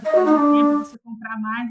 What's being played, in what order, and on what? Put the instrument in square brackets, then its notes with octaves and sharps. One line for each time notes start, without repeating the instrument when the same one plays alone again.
[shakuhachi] D#5
F#4
D#4
D4